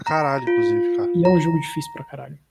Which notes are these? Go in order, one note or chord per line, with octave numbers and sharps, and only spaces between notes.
A#5
F4
A#5